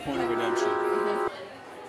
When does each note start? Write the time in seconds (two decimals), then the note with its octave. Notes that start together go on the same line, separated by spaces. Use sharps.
0.14 G#3 C4 E4 F4 G4 A#4
0.36 F#4
0.60 G#4